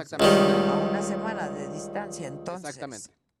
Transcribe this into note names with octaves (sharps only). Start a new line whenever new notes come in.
C#2 D#3 G3